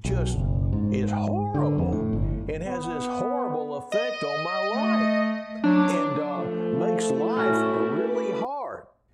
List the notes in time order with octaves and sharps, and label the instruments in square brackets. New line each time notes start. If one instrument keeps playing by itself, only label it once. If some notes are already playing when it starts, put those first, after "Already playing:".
[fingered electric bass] B1
F#1
G#2
D3
F2
A2
G1
[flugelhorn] B3
[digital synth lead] D#5
[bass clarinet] A3
[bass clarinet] F#3 [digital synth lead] D4
[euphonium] F3 [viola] A3
[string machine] E4
[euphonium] A2 [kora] C#4 F#4
[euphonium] B4 [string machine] B5 D6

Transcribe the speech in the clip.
just is horrible and has this horrible effect on my life and uh, makes life really hard.